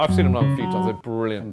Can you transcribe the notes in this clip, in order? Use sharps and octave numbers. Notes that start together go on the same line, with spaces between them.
F#2
C#3
F#3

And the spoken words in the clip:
I've seen them live a few times. They're brilliant.